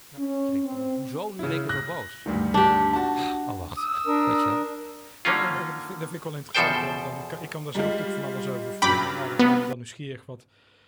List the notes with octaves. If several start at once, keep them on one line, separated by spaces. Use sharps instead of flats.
C#4
C4
C#3 E4
F#6 A#6
D2 G2 D#3
D4 G4
F#4 A5
D#6 E6
D4 A#4
D3 D#3 A#3 C#4 F4
E2 B2 F3 A4 C5 G5
G3 G#3 F4
G2 C#3 F#3 G5 B5 D6
B3